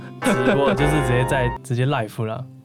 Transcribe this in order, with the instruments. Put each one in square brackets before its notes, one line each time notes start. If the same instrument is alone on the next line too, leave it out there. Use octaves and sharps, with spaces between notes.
[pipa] E3 G#3 [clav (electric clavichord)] A3 C#5 [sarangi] G4
[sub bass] A1 [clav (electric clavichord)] G#2 F4 F#4 [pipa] F3 G#3 C4 [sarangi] G#4
[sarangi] A#5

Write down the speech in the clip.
直播就是直接在 直接 live 了，